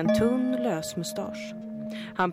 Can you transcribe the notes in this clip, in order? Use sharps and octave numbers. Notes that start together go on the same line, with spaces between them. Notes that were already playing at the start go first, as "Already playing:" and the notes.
A3 D#5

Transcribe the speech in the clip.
en tunn lösmustasch. Han